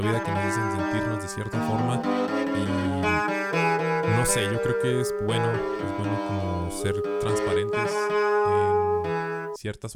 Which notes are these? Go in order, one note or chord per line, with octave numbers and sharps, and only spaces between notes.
G#3 E4
G3
E3
G3
E4
G3 D#4
D#3 A#3
E2 B3
A#3
G2 B3
G#2 C#4
G#2
A#2 C#4
C#3
G#3 D#4
D#4
G3
E3 A#4
G#4
E3 A#4
E3
B4
G3
G3 A#4
G#4
E3 A#4
G#2 G4
G2 E4
G2 D#4
E4
G#4
G2
G#2
G#3
G3
G#3
G#3
E3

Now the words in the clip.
vida que nos hacen sentirnos de cierta forma y no sé, yo creo que es bueno, es bueno como ser transparentes en ciertas